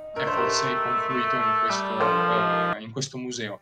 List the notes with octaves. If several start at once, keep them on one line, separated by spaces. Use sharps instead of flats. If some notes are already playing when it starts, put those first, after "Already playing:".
Already playing: D#4
A3 A#4
C5
G4 A#4
A3
A3
G3
F3 A4 C5
G4 A#4